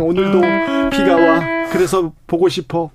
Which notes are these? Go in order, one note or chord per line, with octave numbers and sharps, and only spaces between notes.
G3
E4
C#4
C#4
E4
E4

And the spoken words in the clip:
오늘도 비가 와. 그래서 보고 싶어.